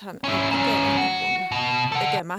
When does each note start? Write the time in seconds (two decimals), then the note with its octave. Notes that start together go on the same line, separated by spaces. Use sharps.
0.24 C#4 E4
0.51 G#2 C#4
0.97 F#4
1.52 B2
1.92 A4 F#5